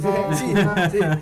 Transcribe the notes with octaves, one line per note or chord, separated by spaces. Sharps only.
G3
G#3